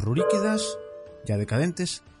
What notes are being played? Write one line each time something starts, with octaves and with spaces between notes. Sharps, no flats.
A4 B4 D5 C6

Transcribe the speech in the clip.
Ruríquidas, ya decadentes,